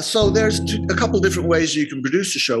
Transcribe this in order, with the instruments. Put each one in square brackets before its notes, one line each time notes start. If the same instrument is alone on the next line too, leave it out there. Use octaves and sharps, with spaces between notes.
[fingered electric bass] F2 C3 E3